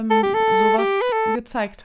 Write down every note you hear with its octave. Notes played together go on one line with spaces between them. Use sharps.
A4
G4
A4
G4
B4
A4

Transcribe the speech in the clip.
ähm, sowas gezeigt